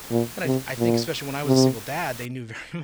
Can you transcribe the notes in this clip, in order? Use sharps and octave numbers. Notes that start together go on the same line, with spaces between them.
A#2
C3
A#2
C3